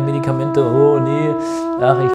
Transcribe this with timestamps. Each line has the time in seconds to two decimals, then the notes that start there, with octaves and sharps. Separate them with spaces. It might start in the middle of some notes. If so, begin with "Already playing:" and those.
Already playing: E4
1.79 F#4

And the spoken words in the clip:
Medikamente, oh nee, ach, ich